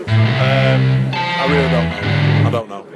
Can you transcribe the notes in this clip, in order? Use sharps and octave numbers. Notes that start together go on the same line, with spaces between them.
A2
C2
C5 A5
E2
G#2 D3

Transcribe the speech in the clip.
Um, I really don't know. I don't know.